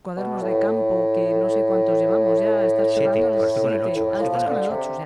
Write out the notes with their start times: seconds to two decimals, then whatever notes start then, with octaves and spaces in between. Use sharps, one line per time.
0.17 B2
0.42 A2
0.67 A2
3.70 A2
3.96 A2
4.21 F3
4.46 D3
4.71 C3